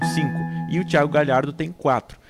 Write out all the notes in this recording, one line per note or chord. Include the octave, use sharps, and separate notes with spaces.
E3 B3 G#5 A6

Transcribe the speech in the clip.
cinco. E o Thiago Galhardo tem quatro.